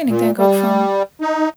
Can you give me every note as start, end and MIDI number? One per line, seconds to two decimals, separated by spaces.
0.08 0.31 46
0.39 1.03 55
1.21 1.49 63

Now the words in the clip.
En ik denk ook van,